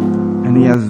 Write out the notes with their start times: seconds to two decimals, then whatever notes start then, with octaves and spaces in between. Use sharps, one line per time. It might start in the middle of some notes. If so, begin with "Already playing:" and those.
Already playing: G#2 F3 B3
0.55 F3 B3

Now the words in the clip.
and He has